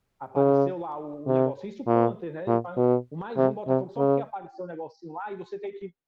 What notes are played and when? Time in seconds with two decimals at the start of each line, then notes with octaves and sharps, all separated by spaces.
0.36 C#3
1.27 C3
1.87 A#2
2.47 A#2
2.77 B2
3.37 C3
3.68 C3
3.98 C#3